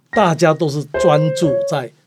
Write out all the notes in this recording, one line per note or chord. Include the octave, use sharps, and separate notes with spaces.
A#6
C5
C#5